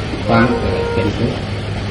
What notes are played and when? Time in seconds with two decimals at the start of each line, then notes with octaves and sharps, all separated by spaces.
0.24 C5
0.48 A#4
0.58 G#4
0.70 A#4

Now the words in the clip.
ความเกิดเป็นทุกข์